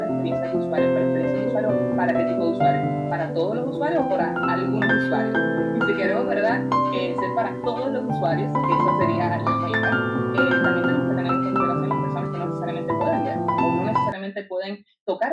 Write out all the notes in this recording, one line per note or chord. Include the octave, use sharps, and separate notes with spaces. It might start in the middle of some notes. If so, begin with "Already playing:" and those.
Already playing: F3 A3 D4 E5 F5
C3
C4 E5
F3
C3 C5
C3
D4 C5
B3
B2 D5
B2
D4 E5
G3
D3 F5
D3
D4
B3
E3
E3
C4 G5
F3
F6
C3 E6
C3
A6
C4 G6
A3
E3 G6
E3
B3 F6
G3
D4
C3
D4 C6
B3
B2 B5
B2
D4 A5
A3
D3 G5
D3
C4 B5
C6
B5
F3 C6
B5
A2 C6
A2
C4 D6
A3 A6
G6
B2 F6
B2
C4 F6
G6
F3 F6
C3 F6
C3
C4 E6
G3 E6
D6
D3
B5
D3
G3
E3
B3
A2 B5
A5
B3 G5
F3
B5
C3 A5
C3
B5